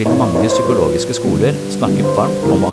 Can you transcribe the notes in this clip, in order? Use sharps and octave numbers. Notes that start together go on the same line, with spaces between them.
A2 F3 C#5
D5
C#5
C5
A#2 F#3 B4
G2 D3 G3
G2 D3 G3 B4
C5
E2 C#3 E3 G3 A#4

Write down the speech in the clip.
vil mange psykologiske skoler snakke varmt om å